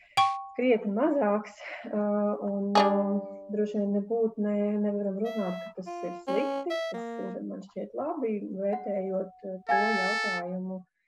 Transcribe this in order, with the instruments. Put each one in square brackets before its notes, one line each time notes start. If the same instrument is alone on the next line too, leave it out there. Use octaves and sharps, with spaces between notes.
[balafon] G5 C#6
[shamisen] G3 D4 G#4
[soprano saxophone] E5
F4
C#4
E5
A#3
[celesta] F#5
[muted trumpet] A4 [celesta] F5 G#5 G#6